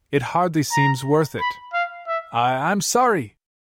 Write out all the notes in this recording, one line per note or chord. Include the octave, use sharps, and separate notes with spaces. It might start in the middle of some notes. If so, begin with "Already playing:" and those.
A#5
B5
F5
E5